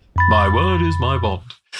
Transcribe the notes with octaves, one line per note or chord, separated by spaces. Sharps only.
F2 B5 A6